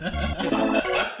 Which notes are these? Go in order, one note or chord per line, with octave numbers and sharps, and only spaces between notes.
D2 F5 C#6
C#4 B4
A3 C4 C#4 E4 A5
F#4 B4 C#5 F5 F#5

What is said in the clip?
对吧？